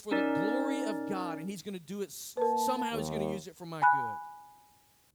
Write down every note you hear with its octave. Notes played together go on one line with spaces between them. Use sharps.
C#4 D#4 A#4 D5
A#3 A#4 B4 A5
D#2
G#5 B5 F#6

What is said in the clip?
for the glory of God, and He's going to do it. Somehow He's going to use it for my good.